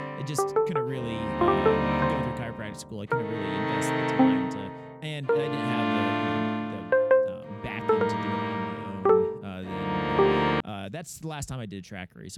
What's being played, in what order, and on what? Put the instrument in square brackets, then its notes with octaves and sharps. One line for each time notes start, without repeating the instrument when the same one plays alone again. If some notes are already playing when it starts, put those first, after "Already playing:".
Already playing: [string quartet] D3 G3 C4
[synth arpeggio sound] G4
A4
A4
[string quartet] D#2 D3 G3 C4 D#4
[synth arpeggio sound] F4
G4
A4
C5
[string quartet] C3 D#3 A3 D#4 [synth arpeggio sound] A#4
[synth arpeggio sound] C4
[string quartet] A2 A3 D4 F4 [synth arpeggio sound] A#4
[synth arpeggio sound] C5
C5
[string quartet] A2 G3 A#3 D#4
[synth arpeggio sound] A4
A#4
G4
A4
[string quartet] D2 D3 F3 A#3 D#4
[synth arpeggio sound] G4